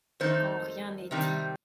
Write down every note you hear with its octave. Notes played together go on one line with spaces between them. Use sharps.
F2 D#3 A3 D#4 C5
C3 D#3 G3 C4 D#4